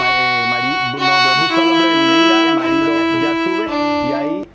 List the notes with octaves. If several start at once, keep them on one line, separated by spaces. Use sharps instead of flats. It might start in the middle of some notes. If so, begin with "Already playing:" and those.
Already playing: F#4
F#4
E4
E4
D4